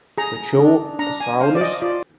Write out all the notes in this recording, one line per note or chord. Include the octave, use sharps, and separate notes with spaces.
G#4 A#5
D4
D4 A#5
G#5
C5 F5
D5
D#5
F4 D5